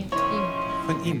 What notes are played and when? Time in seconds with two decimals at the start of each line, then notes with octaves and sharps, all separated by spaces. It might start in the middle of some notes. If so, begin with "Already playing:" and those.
0.12 D#3 F3 C#4 E4 C#5 C6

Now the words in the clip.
Kind- ihm. Von ihm.